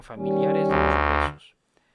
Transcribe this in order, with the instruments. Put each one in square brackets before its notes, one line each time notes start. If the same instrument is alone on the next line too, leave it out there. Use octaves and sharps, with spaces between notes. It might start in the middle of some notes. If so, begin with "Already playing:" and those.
[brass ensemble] D#3 G3 C#4
[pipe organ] D2